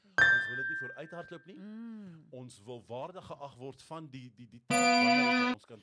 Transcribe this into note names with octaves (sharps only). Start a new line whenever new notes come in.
G6 A6
B3 F5 D7